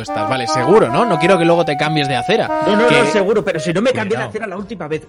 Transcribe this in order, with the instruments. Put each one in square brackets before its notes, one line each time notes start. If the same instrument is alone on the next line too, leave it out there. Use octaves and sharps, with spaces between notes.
[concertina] D4 [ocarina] G5
[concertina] D#4
D4
D#4
E4
D#4
[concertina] E4 [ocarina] F5
[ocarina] F#5
G5
F#5
[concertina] D#4 [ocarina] F5
[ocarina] E5
D#5
E5
D#5
D#5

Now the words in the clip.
estás. Vale, seguro, ¿no? No quiero que luego te cambies de acera. No, no, Que- no, seguro, pero si no me cambié de acera la última vez.